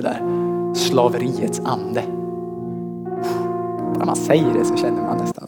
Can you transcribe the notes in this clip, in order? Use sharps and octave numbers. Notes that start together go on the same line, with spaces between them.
A#2 F3 F4
A#2 F3 F#4
A#2 F3 G#4
F#4
A#2 F3 F4
A#2 F3
F#4
A#2 F3 F4
A#2 F3 D#4
D#4
A#2 F3 F4
A#2 F3 F4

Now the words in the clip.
där. Slaveriets ande. Bara man säger det så känner man nästan